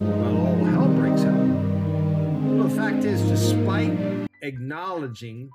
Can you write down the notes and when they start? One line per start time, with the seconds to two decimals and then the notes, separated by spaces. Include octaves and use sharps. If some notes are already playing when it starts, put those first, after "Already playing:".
Already playing: G2 F3 G#3 D#4
0.65 C3 D#3 G3 C4 D#4
1.43 G2 D#3 G3
2.22 D3 G#3 C4
3.00 G#2 F3 A#3 D#4
3.80 A#2 G3 D4